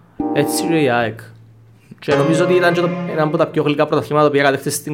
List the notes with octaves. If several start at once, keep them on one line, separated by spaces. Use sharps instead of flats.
A#2 D4 D#4 G4
C#3 F3 F4 C5 C#5 D#5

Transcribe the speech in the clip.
έτσι και η ΑΕΚ. Και νομίζω ότι ήταν και το, ένα από τα πιο γλυκά πρωταθλήματα που κατέχθες στην